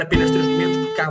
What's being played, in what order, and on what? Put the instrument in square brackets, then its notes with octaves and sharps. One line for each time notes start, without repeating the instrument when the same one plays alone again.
[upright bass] D#3 C4 [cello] A4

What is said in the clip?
apenas três momentos, porque há